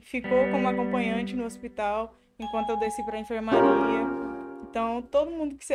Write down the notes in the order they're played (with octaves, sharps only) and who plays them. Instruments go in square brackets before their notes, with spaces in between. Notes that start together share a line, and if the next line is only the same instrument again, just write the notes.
[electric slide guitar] G3 B3
[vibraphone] G#5
[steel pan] C#4 F4 G4 A#4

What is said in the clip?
Ficou como acompanhante no hospital enquanto eu desci para enfermaria. Uhum. Então, todo mundo que.